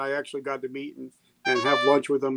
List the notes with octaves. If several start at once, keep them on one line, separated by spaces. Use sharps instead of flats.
G5
C#5
D5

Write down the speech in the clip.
I actually got to meet and, and have lunch with him